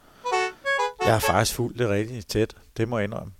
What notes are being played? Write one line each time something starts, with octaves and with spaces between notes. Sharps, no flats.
B4
F#4 A4
C#5
G#4 B4
F#4 A4
A4 C#5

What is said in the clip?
Jeg har faktisk fulgt det rigtig tæt, det må jeg indrømme.